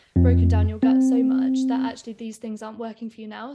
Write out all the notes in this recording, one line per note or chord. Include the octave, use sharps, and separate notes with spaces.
F2
C4